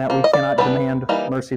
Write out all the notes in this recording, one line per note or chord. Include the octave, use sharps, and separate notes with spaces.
F3 A#3
D#5
D5
E3 G3 B3 D4 B4
E3 G3 A#3 D#4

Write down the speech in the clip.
that we cannot demand mercy